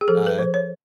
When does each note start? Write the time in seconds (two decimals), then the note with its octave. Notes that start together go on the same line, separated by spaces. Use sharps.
0.01 G#4
0.08 F3 A4
0.27 B4
0.38 F3 C5
0.54 C#5